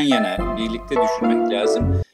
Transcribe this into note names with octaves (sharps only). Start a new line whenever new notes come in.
D#5 E5 G5 E6 A6 C7
G1 F3 E5 C6 D#6
B4 E5 A5 B5 C#6
A#3 D#4 F4 E5 F5
E4 F#4 A4 D5 E5
G1 F#2 C#3